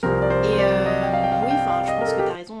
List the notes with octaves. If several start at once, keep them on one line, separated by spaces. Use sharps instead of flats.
C2 C3 F3 C4 A#4
D5
C5
C5
D5
D#5
G5
F5
G5
F5
F5
G5
F5
D#5
A#4
A4
G4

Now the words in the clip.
Et euh, oui, enfin, je pense que tu as raison.